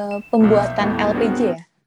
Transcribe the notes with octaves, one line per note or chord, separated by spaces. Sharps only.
E7
B1 F2 A#2
E5 G6
D#2 A2 G3 A#3 B3
B3 C4 D4 F#4 G#4 A#4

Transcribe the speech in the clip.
pembuatan LPG ya.